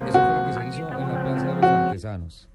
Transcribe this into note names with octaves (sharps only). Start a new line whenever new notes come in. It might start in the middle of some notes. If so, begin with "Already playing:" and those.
Already playing: C#2 C3 F3 A#3
F#4
C#2 C#3 F3 C4
F#4